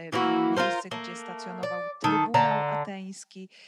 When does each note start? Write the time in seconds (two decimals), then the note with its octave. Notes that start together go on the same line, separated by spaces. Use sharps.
0.12 E3 A#3 E4 F#4
0.56 F4 G4 A#4 C5
0.91 A3 A#3
1.63 D5
2.04 D#3 A4
2.34 D3 A5 A#5